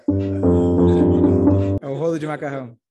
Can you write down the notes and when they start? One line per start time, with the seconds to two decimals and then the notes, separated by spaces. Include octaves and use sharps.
0.08 G2
0.43 F2
0.78 F2
1.00 G2
1.23 G2
1.47 G2